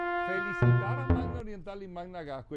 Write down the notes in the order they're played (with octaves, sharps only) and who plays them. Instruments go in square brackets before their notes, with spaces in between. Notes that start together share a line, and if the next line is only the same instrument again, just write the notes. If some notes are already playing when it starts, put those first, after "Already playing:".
Already playing: [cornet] F4
[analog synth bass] B2
F2